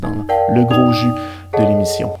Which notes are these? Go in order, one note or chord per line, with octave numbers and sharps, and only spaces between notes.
D#4
A#4 D5 F5 G5 A5
D#4 D5 G5 D#6 F7
G#4 A4 C#5 D#5 F#5 A5